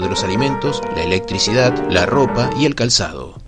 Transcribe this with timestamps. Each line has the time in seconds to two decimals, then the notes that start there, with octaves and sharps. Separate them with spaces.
0.01 C4 A4
0.13 A#4
0.18 G3
0.26 A#4
0.34 G3 A4
0.49 G3 A#4
0.66 A#2 B4
0.83 A#3 A#4
0.98 A#3
1.14 A#3
1.31 F#3
1.46 F#3 G#4
1.59 F#4
1.64 D3
1.71 G4
1.79 A#3
1.96 F#2 B4
2.11 G3 A#4
2.28 G3 A4
2.44 D#3 A4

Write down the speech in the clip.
de los alimentos, la electricidad, la ropa y el calzado.